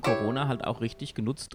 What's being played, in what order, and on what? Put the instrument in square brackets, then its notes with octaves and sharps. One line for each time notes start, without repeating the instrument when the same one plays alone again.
[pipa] E4 G4 C#5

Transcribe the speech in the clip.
Corona halt auch richtig genutzt,